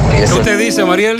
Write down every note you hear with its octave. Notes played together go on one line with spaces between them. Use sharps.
A4
B3
E4
C#4
E4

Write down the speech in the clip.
Y ¿Qué eso- usted dice, Mariel?